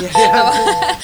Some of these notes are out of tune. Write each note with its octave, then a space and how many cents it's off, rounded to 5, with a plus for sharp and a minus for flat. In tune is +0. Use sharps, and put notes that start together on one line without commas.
B4 +0 F5 +0 A5 +0